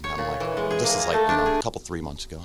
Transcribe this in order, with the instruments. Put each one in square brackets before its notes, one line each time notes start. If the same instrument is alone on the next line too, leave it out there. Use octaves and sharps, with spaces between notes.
[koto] C#5
A#2
E3
G#3
G#4
A#3
A#5
A3
D4
G#4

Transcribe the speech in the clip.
And I'm like, this is like, you know, a couple, three months ago.